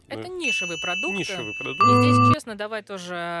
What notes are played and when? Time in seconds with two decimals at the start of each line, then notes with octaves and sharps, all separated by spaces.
0.44 E7 F#7
1.81 A2 B3 D6